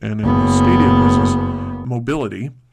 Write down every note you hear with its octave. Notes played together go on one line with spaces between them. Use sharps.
F#1 B3